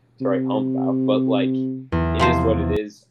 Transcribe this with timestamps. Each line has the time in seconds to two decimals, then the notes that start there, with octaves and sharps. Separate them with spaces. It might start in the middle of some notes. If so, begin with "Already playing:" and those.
0.21 C3
1.92 E2
2.19 C3 F3 C5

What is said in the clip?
to write home about. But like, it is what it is.